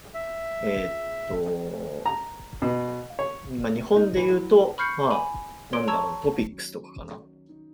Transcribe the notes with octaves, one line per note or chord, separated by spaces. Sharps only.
E5
A#5
B2
C#5
C3
D#4
E3
F#3
B5 C#6 F6 G6 C7 C#7
G#5 B5
C#5 C6 D7
A5 A#5 C#6 E6 G#6